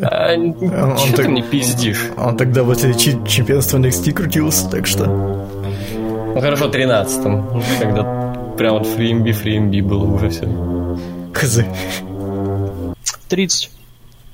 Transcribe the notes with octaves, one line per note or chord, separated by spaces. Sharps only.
A#2
A#2
A#2
B2
A#2
A2
A#2
G#2
F2
F#2
G2
G2
A2
C#3
C3
B2
A2
G#2
F2
E2
F2
F#2
G2
F2